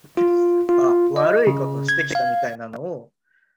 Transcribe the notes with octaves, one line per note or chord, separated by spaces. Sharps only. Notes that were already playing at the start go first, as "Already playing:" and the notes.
F4
F4
D#5
C#3
G#6
F5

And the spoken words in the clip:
あ悪いことしてきたみたいなのを